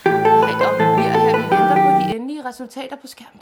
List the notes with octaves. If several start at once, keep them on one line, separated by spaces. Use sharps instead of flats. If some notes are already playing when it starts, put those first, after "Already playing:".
A2 E3 G4
A4
B4
C5
A2 E3 A4
G4
A4
B4
F#2 D#3 G4
G4